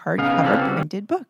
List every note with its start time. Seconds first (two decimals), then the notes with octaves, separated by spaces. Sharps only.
0.18 C#3 B3 D#4 F5
0.43 C4 E4 A4 B4 D5
0.61 G3 F#4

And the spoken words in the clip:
hardcover printed book.